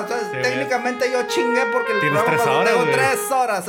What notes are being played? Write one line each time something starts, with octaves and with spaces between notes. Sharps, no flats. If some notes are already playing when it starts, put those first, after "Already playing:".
Already playing: G#4
G#4
A#4
C5
A#4
G#4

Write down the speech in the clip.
Entonces, Sí, técnicamente yo chingué porque el programa tres pasó. horas, Tengo tres horas.